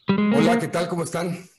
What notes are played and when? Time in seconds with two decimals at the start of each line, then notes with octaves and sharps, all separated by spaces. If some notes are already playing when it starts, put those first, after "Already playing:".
0.09 G3
0.18 G#3
0.32 A#3
0.40 G#3
0.45 A#3